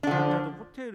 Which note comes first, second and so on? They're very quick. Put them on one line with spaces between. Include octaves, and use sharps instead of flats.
D4 D3 F3